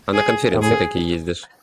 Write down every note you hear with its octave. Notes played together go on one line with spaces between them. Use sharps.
G#4
G#4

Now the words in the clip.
А на конференции мы- какие ездишь?